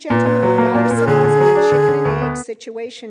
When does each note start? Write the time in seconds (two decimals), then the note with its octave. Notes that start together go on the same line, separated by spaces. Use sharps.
0.10 A#2 B4
0.26 A#2
0.43 F#3
0.58 A#3
0.73 A#2 D5
0.84 B4
0.91 A#2
0.96 A#4
1.07 D3 G#4
1.24 D3
1.40 F#3
1.55 D4
1.72 D3
1.88 D3
2.05 D2
2.21 B3